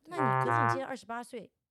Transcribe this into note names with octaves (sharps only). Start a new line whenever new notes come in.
C3
A#2